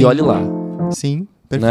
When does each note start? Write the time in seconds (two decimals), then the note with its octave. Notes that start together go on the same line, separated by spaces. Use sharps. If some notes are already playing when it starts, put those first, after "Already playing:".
0.20 F3 A3 D#4
0.79 F3